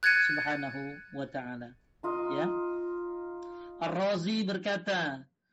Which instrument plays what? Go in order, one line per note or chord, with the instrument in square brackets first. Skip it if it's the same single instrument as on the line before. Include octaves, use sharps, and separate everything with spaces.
[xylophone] F#6 G#6 A6 C#7 D#7
[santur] D#4 F4 D#5